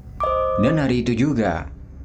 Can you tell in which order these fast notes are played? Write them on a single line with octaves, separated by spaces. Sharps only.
D6 D#5 C5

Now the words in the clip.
Dan hari itu juga,